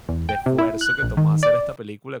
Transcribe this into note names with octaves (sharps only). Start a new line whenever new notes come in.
E2
G5
C3
E4
F#6
A#1
D#3
D5